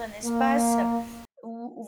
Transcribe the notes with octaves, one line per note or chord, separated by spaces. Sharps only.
A#3